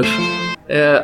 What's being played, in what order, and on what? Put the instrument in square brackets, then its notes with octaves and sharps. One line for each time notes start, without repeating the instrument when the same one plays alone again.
[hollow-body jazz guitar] A3 [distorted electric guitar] C5
[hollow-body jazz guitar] F3